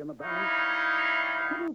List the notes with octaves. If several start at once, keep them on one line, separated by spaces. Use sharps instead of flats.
G3 D#4 E4 C#5 F5